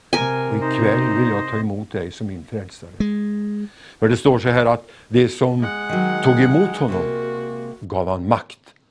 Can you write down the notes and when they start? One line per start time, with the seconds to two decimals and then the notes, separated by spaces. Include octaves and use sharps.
0.13 C3 A#4 G#5
0.61 D#4 C5 D#5
3.00 G#3
5.59 G#3 F#5
5.89 D#3 F#3
6.88 C3 G#3 A#3 F#4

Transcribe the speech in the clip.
Och ikväll vill jag ta emot dig som min frälsare. För det står så här att det som tog emot honom gav han makt